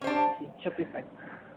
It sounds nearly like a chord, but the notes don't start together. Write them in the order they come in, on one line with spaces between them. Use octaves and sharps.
C#4 C5 D4 G4